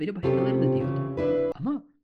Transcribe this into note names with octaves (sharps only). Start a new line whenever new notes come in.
C3 C#4 F4 G4 A4
C#3 E3
D4 E4 B4